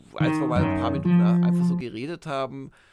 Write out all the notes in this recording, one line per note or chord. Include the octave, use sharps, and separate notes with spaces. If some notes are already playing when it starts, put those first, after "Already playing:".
D#3
F#2 D#3
F3